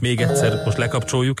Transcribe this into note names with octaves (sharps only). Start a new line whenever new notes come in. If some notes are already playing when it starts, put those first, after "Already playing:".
E3
C#3
D#3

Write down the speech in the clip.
még egyszer, most lekapcsoljuk,